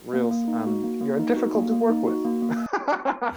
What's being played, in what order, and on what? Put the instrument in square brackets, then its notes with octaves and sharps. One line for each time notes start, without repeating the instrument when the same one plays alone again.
[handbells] A#3
A#3
D#4
F#4
A#3
A#3
D#4
F#4
A#3
A#3
D#4
F#4
A#3
A#3